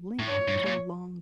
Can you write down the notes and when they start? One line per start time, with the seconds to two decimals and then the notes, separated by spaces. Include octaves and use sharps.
0.19 A2
0.29 G2 C#5
0.48 G2
0.66 A#2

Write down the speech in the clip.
linked to long